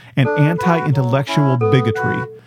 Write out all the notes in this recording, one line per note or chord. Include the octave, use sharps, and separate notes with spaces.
D4 A4
F#4 B4
F#3
C#4 E4
B3 A4
F#4 B4 F#5